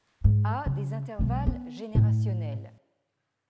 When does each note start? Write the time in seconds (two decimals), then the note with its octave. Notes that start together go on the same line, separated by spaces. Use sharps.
0.24 G#2
0.66 C#3
1.19 B1 G#3
1.47 B3
1.95 A2